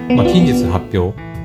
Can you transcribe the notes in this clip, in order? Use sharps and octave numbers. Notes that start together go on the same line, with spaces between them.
B3
D4
F4
F#4
B3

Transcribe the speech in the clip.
まあ、近日発表。